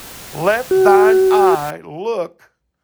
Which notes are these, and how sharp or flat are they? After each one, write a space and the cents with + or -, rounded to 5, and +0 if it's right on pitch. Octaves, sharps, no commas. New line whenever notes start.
F#4 +35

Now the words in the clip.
let thine eye look